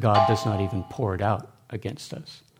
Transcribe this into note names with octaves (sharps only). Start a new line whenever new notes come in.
E5 G5 G#5 C6 D6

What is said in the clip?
God does not even pour it out against us.